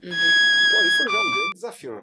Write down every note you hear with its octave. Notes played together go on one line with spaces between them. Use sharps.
G#6
D6